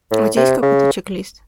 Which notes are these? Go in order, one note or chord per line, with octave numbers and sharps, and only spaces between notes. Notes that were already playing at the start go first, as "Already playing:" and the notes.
A2
C3
C#3